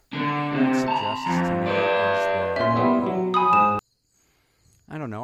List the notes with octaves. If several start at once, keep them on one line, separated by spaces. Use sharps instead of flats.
D3 D4
C3 C4
A5 A#5
F2
B4 D5
A#2 C#4 E5 C6
G3 B3 E4
F#3
G#5 B5 D#6
G#2 E7